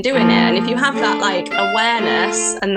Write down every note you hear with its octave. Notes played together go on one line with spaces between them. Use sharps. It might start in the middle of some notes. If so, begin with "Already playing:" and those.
F3 A#3
A3 D4
F5
A3 F4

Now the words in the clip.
doing it and if you have that like awareness and